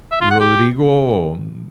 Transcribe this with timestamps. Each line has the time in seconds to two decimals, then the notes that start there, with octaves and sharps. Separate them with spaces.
0.11 E5
0.21 F4
0.31 F#5
0.40 G4